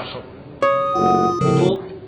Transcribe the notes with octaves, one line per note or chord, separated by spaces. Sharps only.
C#5 D#6
F#1 A3 F4 F#5
C2 A2 C#3 F3 A#4